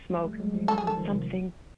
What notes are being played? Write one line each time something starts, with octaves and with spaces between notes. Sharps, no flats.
F3 G3
G3 A3
F#3 G#3
F3 G3
F#3 G#3 A4
G#4
F3 G3
A4
D#3 F3
C3